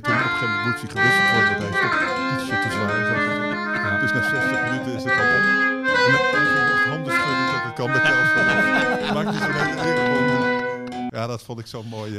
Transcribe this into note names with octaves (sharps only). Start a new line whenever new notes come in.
D4
C3 D#4
D3 F4
D#3 G4
G3
F3
G3
G#3
G#3
F3
G#3 G4
F4
D4 D#4
C4 F4
B3
C4
C4
D4 G4
C4
G3 F4
G#3
G#3 D#4
D#4
D4
D4
D4
F4
D#4
F4
D#4
B3
C4
B3
C4
C4 G4
B3 G#4
G3
C4
D4 C5
C4 B4
C5
B3
C5
D4 G#4
C4
B3
C4
C4 F4
D4
C4
D#3
D#4
G3
G#3
C4
B3
G#3
G3 D#4
F4
D3
G4
C3
B2 B4
B2
C3
C3
B2
B2